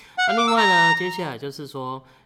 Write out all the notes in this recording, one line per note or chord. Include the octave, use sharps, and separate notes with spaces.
F#5
F5
D6
E6
A#5